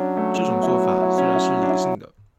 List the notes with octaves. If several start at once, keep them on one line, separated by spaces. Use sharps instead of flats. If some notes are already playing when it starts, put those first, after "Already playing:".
Already playing: F#3 C#4 D4
A3
A3
B3
E4
F#4
E4
C#4
E4
D4
E4